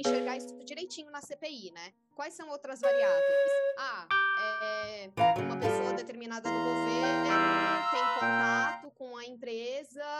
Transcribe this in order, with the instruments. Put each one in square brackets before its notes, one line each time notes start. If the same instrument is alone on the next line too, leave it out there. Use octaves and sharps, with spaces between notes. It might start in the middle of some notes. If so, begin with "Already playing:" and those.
[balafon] B3 G#4 B4 C#5 F5
[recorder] C#5
[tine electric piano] D6 G6
[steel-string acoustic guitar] E3 F5 A#5
C#3 F#3
F3 G3 F4 A4 G5
[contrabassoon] E2 [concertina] F5 A#5 C6
[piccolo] G5
[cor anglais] G3 [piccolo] E6
[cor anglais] B4
[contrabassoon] A#2 [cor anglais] G5